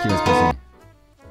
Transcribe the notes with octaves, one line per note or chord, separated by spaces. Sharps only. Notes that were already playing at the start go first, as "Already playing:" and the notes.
Already playing: F4
D#4
B3